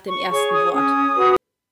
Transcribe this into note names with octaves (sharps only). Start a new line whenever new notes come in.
C#6
G#4 C#5 C#6
D#6
C#4 D#6
F#4 B4